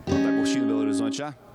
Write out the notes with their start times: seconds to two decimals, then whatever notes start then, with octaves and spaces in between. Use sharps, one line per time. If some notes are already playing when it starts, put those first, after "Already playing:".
0.07 C#4 D#4 G4